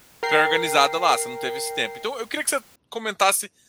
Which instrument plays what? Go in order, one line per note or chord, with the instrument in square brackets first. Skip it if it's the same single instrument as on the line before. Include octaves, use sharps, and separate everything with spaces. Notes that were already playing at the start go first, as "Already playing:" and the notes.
[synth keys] A#4 G5 C7